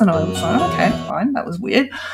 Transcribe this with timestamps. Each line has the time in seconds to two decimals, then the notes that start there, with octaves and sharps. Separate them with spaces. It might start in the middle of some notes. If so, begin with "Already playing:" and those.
0.13 F#2
0.35 B2 F#5
0.59 E2 C#5
0.81 B2 E5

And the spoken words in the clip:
And I was like, oh, okay, fine, that was weird.